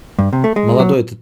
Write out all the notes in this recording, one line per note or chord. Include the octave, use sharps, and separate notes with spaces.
G2
C3
A3
G#3
F#3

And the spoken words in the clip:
Молодой этот...